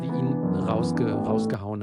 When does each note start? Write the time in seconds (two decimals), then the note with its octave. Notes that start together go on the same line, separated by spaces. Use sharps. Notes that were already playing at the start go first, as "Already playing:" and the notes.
Already playing: E3
0.09 B3
0.27 D4
0.43 F#2
0.61 E3
0.78 B3
0.95 D4
1.12 A1
1.29 A2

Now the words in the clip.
die ihn rausge rausgehauen